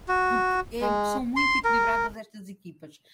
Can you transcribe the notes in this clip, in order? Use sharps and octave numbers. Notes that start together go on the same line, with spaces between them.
F#4
G#3
C6
A#4